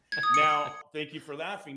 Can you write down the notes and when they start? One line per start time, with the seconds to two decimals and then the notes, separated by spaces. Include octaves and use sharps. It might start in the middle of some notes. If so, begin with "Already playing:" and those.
0.12 G#6
0.23 D#6
0.34 C#7